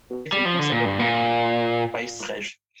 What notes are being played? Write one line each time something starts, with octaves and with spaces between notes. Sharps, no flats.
G3
F3
D3
A#2
G2
A#2